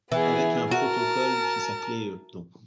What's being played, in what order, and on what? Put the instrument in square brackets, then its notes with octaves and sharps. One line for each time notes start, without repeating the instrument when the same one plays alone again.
[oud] E3 [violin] B3 G#4
[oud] F#4 [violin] A#4 A5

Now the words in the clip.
avec un protocole qui s'appelait, euh, donc